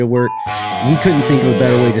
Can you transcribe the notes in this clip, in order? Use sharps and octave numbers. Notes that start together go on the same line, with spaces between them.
B5
A5
G#5
G#2 F#5
F#2 F5
G#2 D5
B2 A4
F#2 B4
G#2 C#5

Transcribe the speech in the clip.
of work. We couldn't think of a better way to